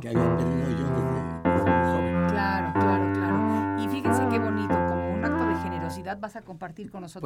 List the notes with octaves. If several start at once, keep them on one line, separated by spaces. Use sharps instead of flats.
E2 A#2
C3
F2
G2
F2
F3
G2 G3
G3
A3
G2 A#3
C4
A#3
F2
D4
E4